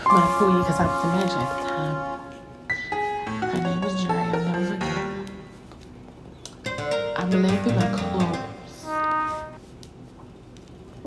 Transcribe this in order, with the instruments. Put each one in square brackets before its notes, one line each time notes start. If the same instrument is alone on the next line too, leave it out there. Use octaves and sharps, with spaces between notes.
[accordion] C#4 F4 [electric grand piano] C6 D6
[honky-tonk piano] B6
G#4
A2
F#4
C#5
C#5
A4
A#4
F3
D#2
G3
[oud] C5
D3
A#4
G#3
G2
A#2
A#3
F2
F#2
C4
[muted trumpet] D#4